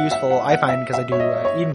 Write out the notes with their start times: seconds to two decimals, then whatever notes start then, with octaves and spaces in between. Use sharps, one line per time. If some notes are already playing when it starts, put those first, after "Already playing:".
Already playing: E5 F#5
0.11 E5
0.30 F#5
0.50 F#5
0.69 E5
0.93 E5
1.12 C#5
1.20 D#5
1.45 C#5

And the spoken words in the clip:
useful, I find, because I do uh, Eden